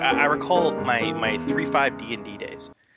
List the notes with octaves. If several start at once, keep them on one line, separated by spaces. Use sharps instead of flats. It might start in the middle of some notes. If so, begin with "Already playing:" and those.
Already playing: E3
A#3 C#4 G4
C#3
G3 A#3 D#4 A#4
G#2
E3 A#3
E2
C#3 G#3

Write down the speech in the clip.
I, I recall my my three five D and D days